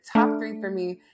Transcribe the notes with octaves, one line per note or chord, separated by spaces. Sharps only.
A3 D4